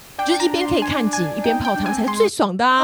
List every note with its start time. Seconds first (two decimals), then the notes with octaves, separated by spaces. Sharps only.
0.18 D4 G5
0.40 A#5
0.61 C6
0.82 G#5
1.13 G#5
1.44 D#4 G5
1.65 G5
1.76 D4
1.86 G#5
1.91 C4
2.07 G#3 C6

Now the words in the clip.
就是一边可以看景，一边泡汤才是最爽的啊！